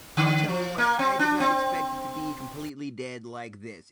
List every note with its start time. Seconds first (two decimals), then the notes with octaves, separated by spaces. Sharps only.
0.17 D3
0.48 F3
0.78 A#3
0.99 C4
1.19 D4
1.40 C4